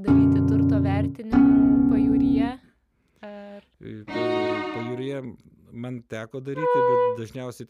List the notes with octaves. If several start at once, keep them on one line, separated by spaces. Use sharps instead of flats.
F#2 B2 D3 C#4
E1 C#2 B3 C#4
D#4 F#4
B4